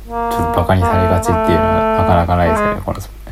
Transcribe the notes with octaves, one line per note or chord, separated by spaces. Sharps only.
A#3
A#3
A3
A#3
A3
A3
G#3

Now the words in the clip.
ちょっとバカにされがちっていうのはなかなかないですよねこのス